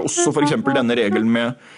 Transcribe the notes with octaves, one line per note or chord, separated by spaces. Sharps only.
F4
D4
C#4
F#4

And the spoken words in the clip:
Også f.eks. denne regelen med